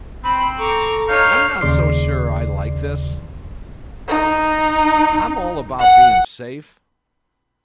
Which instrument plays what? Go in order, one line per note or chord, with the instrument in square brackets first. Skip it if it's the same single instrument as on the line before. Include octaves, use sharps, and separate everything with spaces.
[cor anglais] C4 [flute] B5
[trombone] A4 [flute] A#5 [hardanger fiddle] C#6 D6
[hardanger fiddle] D#4 C#5 [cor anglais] F5 [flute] G6
[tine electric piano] D#2 C#3 D5 C6 D6 C7
[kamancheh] D#4
F#5